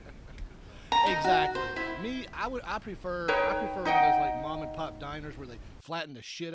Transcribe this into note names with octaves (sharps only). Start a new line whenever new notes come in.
A#5
D#4
F#4
C5
E4
D#4 B4 C#5 G5
D#4 D#5 F#5 G5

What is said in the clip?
If you cook it all Exactly. Me, I would. I prefer. I prefer one of those like mom and pop diners where they flatten the shit